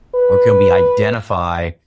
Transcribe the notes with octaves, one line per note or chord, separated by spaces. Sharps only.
B4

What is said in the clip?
or can we identify